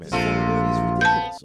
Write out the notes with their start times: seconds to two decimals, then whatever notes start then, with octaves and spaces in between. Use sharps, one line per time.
0.12 A#1 C3 F4 A4
1.01 B3 A5 G6